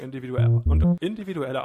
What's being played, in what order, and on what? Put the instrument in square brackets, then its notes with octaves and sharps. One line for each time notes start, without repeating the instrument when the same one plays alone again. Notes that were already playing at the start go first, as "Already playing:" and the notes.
[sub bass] A#2
D#2
F3